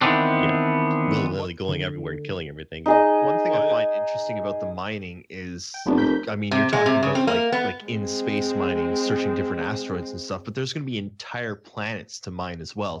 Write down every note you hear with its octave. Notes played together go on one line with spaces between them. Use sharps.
D#3 E3 B3 C4 D4
D3
D#4 G#4 D#5
G5
F1 F#2 B3 D4
A#4 G6 B6
C3
G#3
C3
C#3
C4
A#3
B3
G#3 C4